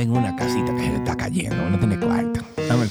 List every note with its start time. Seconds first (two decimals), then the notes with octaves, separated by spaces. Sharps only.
0.15 C4
0.41 B2
1.51 F3
2.02 A#3
2.58 D#3